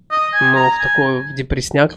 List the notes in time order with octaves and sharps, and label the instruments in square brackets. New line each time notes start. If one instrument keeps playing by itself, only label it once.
[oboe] D#5
G#5
A#5
G#5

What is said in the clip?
ну, в такой в депрессняк